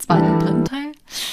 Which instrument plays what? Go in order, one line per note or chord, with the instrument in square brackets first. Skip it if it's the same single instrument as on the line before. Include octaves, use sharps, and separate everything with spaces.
[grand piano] E3 [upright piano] G3 D4 A4